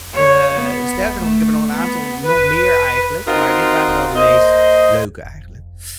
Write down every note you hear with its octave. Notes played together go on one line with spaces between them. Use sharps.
C#5
B3
A3
B3
B4
C4 D#4 F4 F#4 A#4
A#3 C5 D#5